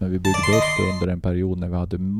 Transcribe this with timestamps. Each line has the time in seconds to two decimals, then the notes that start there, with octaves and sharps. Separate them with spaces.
0.25 A5
0.34 D5
0.43 C6
0.53 D#5
0.62 C6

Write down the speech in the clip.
Men vi byggde upp det under en period när vi hade